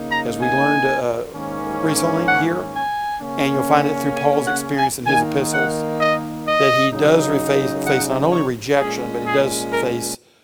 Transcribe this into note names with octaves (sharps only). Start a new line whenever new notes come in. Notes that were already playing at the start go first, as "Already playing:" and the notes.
Already playing: C#3 A#3 D#4
A#5
G#5
G#2 D#3 A#3 C#4
F#5
G#5
C#3 A#3 C#4
G#5
F#5
G#5
D#3 A#3 D#4 G#5
F#5
D#5
D#5
C#3 F#3 D#4
F#5
C#5
A#2 G#3 C#4 G#4
G#4
A#4